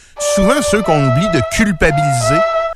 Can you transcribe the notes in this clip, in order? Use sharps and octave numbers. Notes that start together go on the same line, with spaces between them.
D5
E5
F5
E5